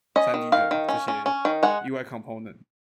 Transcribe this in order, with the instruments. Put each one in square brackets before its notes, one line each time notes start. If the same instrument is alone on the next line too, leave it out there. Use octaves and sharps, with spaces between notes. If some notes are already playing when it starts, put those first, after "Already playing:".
[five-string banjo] C#4 D#5
D#3
D#3 F5
D#3
C#4
C#4
C#4
D#3
G#3 F#5